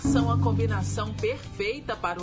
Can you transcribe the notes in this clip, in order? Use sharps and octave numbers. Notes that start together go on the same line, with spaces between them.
G1 D3 C#4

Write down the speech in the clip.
são a combinação perfeita para